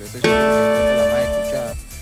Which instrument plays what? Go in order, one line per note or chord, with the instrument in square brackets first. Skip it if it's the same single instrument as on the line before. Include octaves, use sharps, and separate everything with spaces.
[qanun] A3 [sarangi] D5